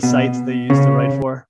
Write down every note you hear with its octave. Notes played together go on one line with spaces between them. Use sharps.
B2
C#3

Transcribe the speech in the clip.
site that you used to write for